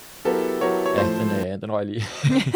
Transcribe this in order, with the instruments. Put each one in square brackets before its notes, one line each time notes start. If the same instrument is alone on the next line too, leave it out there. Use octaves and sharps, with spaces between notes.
[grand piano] F#3 B3 E4 G4 A#4 [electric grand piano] A4
[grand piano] F#3 B3 E4 G4 A#4 [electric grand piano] C#5
[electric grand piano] C#5
[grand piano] A2 F3 A3 [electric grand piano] C5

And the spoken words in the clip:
ja, den, øh, den røg lige.